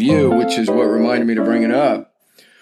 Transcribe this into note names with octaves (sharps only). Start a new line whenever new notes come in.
G2 E3 G#3 C5
C4 A4 F5
D#4 G4 B4 C#5 D#5
C#4 E4 D5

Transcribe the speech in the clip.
you, which is what reminded me to bring it up.